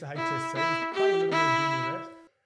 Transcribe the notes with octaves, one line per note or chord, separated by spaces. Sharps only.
E4
E4
G4
E4